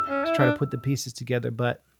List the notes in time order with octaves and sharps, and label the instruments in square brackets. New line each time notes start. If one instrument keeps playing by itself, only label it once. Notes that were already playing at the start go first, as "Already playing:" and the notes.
Already playing: [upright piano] E6
[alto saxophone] C#4
E4
D4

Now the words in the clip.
to try to put the pieces together, but